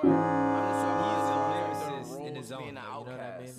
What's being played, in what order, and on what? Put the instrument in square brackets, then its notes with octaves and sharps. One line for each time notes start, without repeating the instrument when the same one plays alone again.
[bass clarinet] G#2 [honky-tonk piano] E3 C#4 [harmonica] G#4 D5